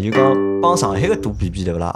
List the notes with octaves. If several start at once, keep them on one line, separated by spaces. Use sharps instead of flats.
G2 D5